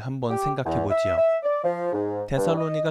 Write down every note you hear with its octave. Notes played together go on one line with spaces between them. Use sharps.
G4
E2
E5
E5
D5
F3
G#2
G2
D#5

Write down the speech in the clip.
한번 생각해 보지요. 데살로니가